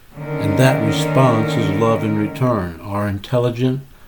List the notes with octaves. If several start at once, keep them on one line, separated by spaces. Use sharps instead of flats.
D3 D#3 A#3 C#4 D#4 A#4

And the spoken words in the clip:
and that response is love in return, our intelligent,